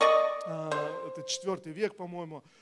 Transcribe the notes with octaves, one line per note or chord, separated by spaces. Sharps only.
D5 D#5 C#6
C5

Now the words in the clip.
это четвертый век, по-моему,